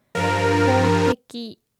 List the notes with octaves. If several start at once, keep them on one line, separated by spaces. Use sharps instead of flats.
G2 F3 A#4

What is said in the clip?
公的